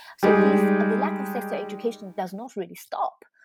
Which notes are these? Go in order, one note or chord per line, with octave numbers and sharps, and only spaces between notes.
G3 G#3 D#4